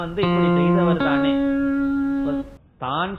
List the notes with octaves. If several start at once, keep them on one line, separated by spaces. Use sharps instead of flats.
F3
C#4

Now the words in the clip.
வந்து இப்படி செய்தவர் தானே. தான்